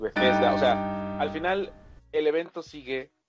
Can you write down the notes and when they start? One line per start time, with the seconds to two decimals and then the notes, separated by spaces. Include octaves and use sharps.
0.16 G2 D#4 G4 F#6 A6 D7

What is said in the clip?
Bethesda, o sea, al final el evento sigue